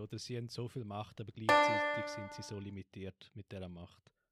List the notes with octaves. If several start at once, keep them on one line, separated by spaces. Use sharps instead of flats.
D4